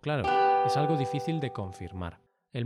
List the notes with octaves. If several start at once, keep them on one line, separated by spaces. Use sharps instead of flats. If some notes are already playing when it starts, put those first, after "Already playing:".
B3 G4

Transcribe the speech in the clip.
claro, es algo difícil de confirmar. El